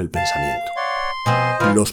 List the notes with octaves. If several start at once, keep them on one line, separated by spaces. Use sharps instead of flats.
F5 A5
C#5 D5 F#5 C6
B2 F3 C4 C5 D#5 G#5
E3 F3 F4 F6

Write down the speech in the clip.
el pensamiento. Los